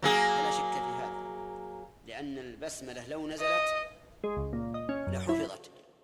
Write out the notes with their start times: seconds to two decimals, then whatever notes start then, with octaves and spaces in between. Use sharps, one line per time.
0.03 F#3 A#3 G#4
3.40 D#5
4.24 G#3
4.37 C#2
4.53 A#2
4.74 D#5
4.89 C#4
5.07 F#2
5.29 E4